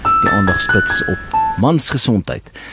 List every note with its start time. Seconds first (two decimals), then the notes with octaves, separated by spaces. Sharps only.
0.05 E6
0.26 A6
0.47 G#6
0.69 F#6
0.90 G#6
1.33 A5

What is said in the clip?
die aandag spits op mansgesondheid.